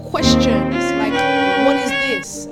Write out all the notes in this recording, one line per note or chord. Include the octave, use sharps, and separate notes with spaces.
D#2 C4
C#4 F4
B4 G5
C#5